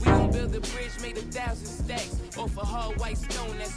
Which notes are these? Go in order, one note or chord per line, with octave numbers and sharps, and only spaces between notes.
D2 G#2 C3 D#3 G3